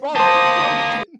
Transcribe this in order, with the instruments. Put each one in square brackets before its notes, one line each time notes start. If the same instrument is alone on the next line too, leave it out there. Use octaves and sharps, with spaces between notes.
[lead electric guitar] A#3 G4 [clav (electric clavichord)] C5 A5 [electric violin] D#6